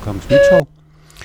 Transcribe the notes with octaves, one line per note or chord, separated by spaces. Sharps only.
C#5